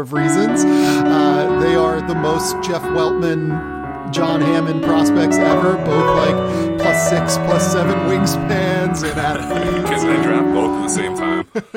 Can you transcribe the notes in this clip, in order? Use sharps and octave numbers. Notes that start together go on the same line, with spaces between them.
D3 E4
F#3 D4
D3
D4
F#3
D2 F#4
F#3
C#2
C#2
D2 F#4
E3
D2
C#3
E3 C#4
D4
C#4
E3
G#2 D4
F#3
E5
D5
E2 C#5
B2
A4
B4
C#5
F#2 D5
E3
D5
E2 E5
D5
E2
C#5
F#2 D5
C#3
E2
E2
D2
D2
E2 D5
D5
E2 G#4
E4
C#4
F#3 D4
C#2
F#3
F#3 E4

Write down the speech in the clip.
of reasons. Uh, they are the most Jeff Weltman John Hammond prospects ever, both like plus six, plus seven wingspans and athletes. Can and... they draft both at the same time?